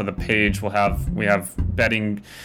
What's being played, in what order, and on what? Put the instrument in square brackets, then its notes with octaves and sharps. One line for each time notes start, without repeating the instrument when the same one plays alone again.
[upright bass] E2 F3
G2
F1 C#2
F3
A1 F2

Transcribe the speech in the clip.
of the page, we'll have we have betting